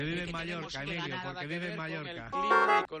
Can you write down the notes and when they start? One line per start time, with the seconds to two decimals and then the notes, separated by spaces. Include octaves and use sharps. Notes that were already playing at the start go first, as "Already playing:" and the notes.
2.32 C#4
2.50 F#4 A4 A#4 C5
2.68 G#4 E5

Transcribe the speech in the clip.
vive en que Mallorca, porque vive en Mallorca. Con el clima y con